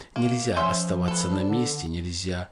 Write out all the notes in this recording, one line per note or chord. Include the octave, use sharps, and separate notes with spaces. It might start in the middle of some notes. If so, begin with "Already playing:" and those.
A#3
F3 C#4 C5 E5
A4 B4
D4
D3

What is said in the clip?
Нельзя оставаться на месте, нельзя